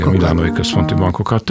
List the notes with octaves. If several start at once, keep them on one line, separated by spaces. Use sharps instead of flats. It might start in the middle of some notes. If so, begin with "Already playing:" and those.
Already playing: A#4
G2
A#3
D#3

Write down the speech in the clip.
Igen, milánói központi bankokat.